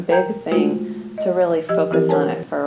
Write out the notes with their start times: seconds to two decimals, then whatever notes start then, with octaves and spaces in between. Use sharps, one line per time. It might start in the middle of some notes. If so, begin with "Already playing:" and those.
0.10 A#4 G5 A#5 G6 G#6
0.52 G#3 A3 F4 F#4 C5
1.18 D#5
1.69 F3 G4 D#5 E6 G#6
1.91 E3 F3 C4 E4 G4 A#4
2.09 A#4 C5 C#5 G#5 A5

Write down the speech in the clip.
big thing to really focus on it for